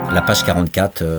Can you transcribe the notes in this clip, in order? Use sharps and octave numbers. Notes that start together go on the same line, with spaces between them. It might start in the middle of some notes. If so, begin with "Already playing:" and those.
Already playing: C#2 C3 F3 C4
F6